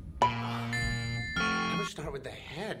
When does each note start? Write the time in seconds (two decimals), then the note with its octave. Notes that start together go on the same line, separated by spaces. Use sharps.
0.22 A#2 B5
0.73 A6 C7
1.36 F2 A3 C#6 F6